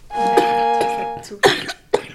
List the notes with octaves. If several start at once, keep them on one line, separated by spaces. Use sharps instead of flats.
A#3 G#5